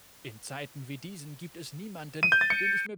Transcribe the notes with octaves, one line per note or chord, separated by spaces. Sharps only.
D#7
G6
A6
C#7